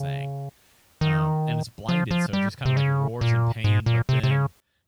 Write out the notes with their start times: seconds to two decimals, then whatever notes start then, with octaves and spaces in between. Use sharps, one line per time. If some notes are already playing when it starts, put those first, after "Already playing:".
Already playing: C#3
1.01 D#3
1.89 F3
2.11 F3
2.33 G3
2.65 C3
2.77 C#3
3.21 A#2
3.64 G#2
3.86 A#2
4.09 C3
4.24 C3
4.31 C#3